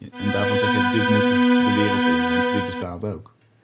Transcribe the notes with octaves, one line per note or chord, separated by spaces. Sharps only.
B3 B4 G6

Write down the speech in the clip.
En daarvan zeg je, dit moet de wereld in, want dit bestaat ook.